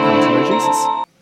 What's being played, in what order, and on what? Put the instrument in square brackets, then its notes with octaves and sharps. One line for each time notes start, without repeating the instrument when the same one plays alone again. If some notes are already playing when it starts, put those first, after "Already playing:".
Already playing: [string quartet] D3 A3 C4 E4 [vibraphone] C6
[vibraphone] A#5
A5
A#5